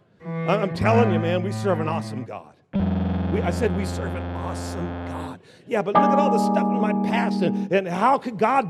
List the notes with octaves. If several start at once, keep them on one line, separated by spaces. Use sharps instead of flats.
E3
A2
A2
F2 G3
G3 A#3 D#4 G#4 D5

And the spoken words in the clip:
I'm telling you, man, we serve an awesome God. We, I said we serve an awesome God. Yeah, but look at all the stuff in my past and, and how could God